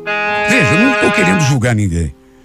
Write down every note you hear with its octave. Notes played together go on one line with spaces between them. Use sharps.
G#3